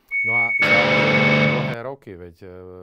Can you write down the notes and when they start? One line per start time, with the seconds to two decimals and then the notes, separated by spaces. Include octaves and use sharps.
0.11 C#7
0.62 D2 G2